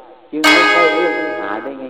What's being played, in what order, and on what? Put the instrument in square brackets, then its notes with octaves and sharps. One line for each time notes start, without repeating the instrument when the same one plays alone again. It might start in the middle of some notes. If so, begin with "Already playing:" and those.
[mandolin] D#4 E4 G#4